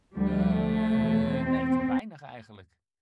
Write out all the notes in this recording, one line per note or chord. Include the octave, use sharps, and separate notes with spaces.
D2 D3 F3 G3
A3
E2 B2
C4